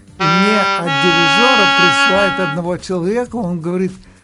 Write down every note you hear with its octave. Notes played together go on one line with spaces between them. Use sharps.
G3
C#4